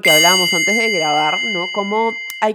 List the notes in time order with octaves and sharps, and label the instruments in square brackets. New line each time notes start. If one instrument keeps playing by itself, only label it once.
[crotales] C7 F#7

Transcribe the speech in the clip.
que hablábamos antes de grabar, ¿no? Cómo hay